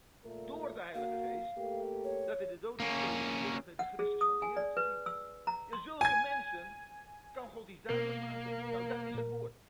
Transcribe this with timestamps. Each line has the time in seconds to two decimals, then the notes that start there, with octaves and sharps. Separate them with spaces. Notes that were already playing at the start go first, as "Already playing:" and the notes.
0.25 A#2 A3 A#4
0.95 A#3 F#4 F5
1.58 A3 A#3 G4
2.04 C#5
2.80 A#3 C#4
3.79 F#5
3.99 G#4
4.21 D#6
4.42 G#5
4.57 D5
4.77 B4
5.06 E6
5.47 A#5
5.73 C6
6.01 G#5 G#6
7.89 B2 A#3 A#4
9.15 A#2 A#4